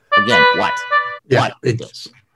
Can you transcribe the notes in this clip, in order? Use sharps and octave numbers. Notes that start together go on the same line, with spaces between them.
D5
B4
D5